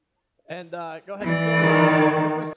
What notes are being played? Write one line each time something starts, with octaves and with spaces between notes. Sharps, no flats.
E3 D5
D#3